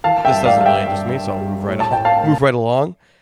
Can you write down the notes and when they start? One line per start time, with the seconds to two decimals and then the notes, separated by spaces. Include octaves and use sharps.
0.04 E3 F5 A5
0.25 E5 G5
0.32 G2
0.45 D5 F5
0.59 G2 F5
0.66 E5 G5
0.86 G2
1.13 G2
1.41 G3
1.67 A2
1.80 A5
1.92 A2 G5
2.05 F5 A5
2.22 A2